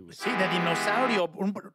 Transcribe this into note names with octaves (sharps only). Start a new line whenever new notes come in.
E3 G#3 B3 E4 G4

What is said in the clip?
güey. Sí, de dinosaurio, un-